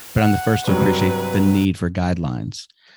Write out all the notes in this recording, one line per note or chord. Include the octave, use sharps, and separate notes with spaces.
F#5
G2 C3 F#3 B4